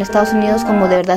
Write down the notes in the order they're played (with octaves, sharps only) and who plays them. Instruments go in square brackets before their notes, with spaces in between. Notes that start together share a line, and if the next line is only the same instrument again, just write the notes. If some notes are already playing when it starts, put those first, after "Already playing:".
Already playing: [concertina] G4 A#4 D5 G5
[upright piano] A3
A3
A#3
[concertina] C4 E4 G#4 C5 F5 [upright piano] D#4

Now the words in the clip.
Estados Unidos como de verdad